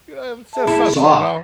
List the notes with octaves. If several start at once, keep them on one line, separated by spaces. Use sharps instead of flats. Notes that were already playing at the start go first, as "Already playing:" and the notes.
G#4 E5 A5
G#3 E4 G#4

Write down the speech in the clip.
É sensacional.